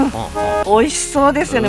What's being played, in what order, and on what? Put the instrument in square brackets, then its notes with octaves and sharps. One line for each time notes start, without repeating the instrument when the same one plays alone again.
[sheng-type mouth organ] D#4 G#4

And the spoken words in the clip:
うんうん美味しそうですよね。